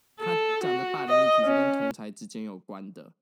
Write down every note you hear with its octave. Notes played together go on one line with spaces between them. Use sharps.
A4
F#4
D#5
C#4